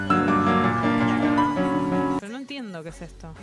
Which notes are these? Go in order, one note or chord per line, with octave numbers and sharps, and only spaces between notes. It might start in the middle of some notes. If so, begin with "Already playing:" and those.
Already playing: G2 F#6
D3 F#3 A#3 E6
G2 D6
D3 F#3 A#3
A#2
A#3 D4
A#2
A#3 D4
D3 B5
F#3 C#4
D3
F#3 C#4